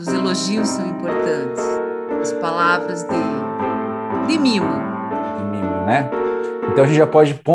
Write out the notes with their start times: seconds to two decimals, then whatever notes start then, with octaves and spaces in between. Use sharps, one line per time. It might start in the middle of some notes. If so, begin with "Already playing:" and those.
0.07 C3 G3 C4 D#4
0.57 C3 G3 C4 D#4
1.08 A#3 F#4 A4 D#5
1.57 A#3 F#4 A4 D#5
2.09 A#3 D4 A4
2.59 A#3 D4 A4
3.09 A2 A3 C4 G4 C5
3.59 A2 A3 C4 G4 C5
4.10 A2 G3 C4
4.61 A2 G3 C4
5.11 A3 D4 A4
5.62 A3 D4 A4
6.12 A#3 F#4 A4
6.62 A#3 F#4 A4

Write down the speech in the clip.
Os elogios são importantes. As palavras de, de mimo. De mimo, né? Então a gente já pode